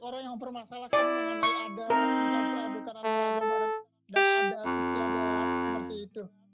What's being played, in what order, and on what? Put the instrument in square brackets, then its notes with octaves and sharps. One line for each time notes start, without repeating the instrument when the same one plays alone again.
[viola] E4 [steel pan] D5
[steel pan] C#6
[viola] C4 D#4 [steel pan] A#4
[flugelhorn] A3
A4
[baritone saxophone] G4
F2